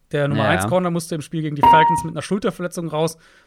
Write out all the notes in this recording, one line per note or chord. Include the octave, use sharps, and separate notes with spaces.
A#5